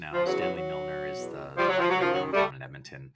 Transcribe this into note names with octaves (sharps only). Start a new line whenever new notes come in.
F3
E2 C#3 E3 F#3
F#3
F#3
E2 B2
F3 G3
F#3
F3
F#3
F#2 D#3 F3
F#3
G3 A3